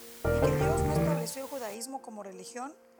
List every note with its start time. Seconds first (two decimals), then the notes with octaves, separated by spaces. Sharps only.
0.25 E1 A#4 D5
0.42 D3 A4 C5
0.60 E1 G4 A#4
0.78 D2
0.96 E3 A#4 D5